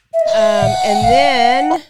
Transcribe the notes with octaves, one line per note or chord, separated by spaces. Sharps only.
E5
D#5
E5
F#5
G5
F#5
F5
G5
F#5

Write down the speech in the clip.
Um, and then